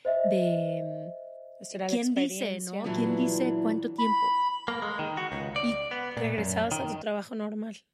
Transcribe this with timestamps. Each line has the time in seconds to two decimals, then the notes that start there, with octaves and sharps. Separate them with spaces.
0.05 C5 D#5 E5
2.84 E2 A#2 E3 F#3 D4
3.99 B5
4.68 A#3
4.82 G#3
4.99 D#3
5.17 F#4
5.32 C#2
5.56 D5
5.91 B3
6.17 A#2
6.38 F#2
6.72 D#3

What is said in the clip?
de mm, quién dice, ¿no? ¿Quién dice cuánto tiempo? Y regresabas a tu trabajo normal.